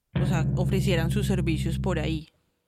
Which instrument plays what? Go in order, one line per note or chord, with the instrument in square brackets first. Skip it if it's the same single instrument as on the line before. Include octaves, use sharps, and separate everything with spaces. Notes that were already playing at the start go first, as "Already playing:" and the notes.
[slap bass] C2 D3 F3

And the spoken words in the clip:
o sea, ofrecieran sus servicios por ahí.